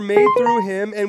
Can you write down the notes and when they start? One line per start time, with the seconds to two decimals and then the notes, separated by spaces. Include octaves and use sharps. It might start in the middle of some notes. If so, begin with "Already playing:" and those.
0.17 G#4
0.26 C6
0.36 B4
0.46 A#5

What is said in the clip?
made through him, and